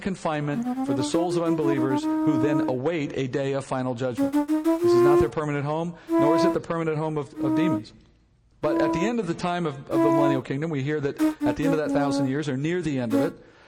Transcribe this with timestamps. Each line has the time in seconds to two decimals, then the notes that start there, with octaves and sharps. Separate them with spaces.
0.53 A#3
0.64 B3
0.75 C4
0.86 C#4
0.98 D4
1.14 E4
1.30 F4
1.46 E4
1.62 E4
1.75 D#4
1.88 D4
2.01 D#4
4.17 C#4
4.33 D4
4.48 D#4
4.65 E4
4.80 F4
6.09 E4
7.36 D#4
8.64 E4
9.93 E4
11.19 D#4
11.41 D4
11.63 C#4
11.84 C#4
13.11 C#4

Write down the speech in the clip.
confinement for the souls of unbelievers who then await a day of final judgment. This is not their permanent home, nor is it the permanent home of, of demons. But at the end of the time of, of the millennial kingdom, we hear that at the end of that thousand years, or near the end of it,